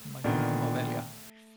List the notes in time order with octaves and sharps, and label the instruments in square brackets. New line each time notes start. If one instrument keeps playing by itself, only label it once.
[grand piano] A#2 D3 D#3 B3